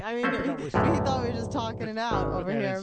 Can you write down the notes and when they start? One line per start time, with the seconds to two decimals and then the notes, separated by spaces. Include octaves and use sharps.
0.23 A3 C4 C#4 C5
0.74 B1 F#2 A2 D3 G#3 A3
2.11 G#1 C#3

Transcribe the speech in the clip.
I mean, forgot we're he, thought we were just talking it out over I here,